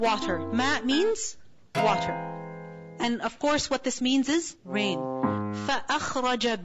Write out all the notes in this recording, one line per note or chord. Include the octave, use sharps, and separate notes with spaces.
C4
F#2 E4
A4
A#3 G#4 G6 G#6 D#7
E3 G#3 C4 E5 F5 A#5
C3
G#2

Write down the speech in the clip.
water. Ma means water. And of course what this means is rain. فَأَخْرَجَ